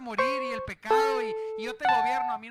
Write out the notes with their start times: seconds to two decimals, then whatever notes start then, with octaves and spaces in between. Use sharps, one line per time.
0.19 C5 C#6
0.91 A4
1.85 F#5 A5